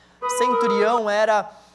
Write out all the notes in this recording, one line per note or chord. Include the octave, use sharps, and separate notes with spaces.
B4 D#6
B5
B5
A#4 D#6
E6
D#6